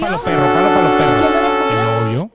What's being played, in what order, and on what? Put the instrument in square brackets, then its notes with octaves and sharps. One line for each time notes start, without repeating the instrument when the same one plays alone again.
[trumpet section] C#4 A4 [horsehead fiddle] D4 F#4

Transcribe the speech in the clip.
para los perros, palo para los ¿Y perros. quién lo descubrió? El novio.